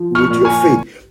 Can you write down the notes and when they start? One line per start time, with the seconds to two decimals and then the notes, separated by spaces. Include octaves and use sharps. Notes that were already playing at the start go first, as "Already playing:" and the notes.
Already playing: F3
0.15 C#6 F6
0.30 A#2
0.44 G#5 C#6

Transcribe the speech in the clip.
With your faith.